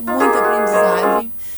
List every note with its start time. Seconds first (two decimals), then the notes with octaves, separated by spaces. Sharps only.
0.07 D#4 F4
0.20 A#3 F4 G4 G#4
0.44 F#4
0.72 A#3 C5 C#5 D#5
1.03 G#3 C4 C#4 F4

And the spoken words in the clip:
muita aprendizagem,